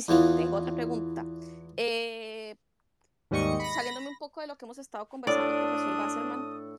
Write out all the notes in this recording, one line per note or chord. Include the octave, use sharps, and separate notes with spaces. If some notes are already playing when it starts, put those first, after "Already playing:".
E2 E3 B3 F4
D#2 G#2 G3 D#5 C#6 C#7
B5 A#6
A2 D4 A4 D5 D#6